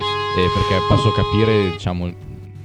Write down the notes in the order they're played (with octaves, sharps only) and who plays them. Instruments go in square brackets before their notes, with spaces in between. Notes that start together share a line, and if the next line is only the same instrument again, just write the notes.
[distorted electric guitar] G#4 [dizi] C6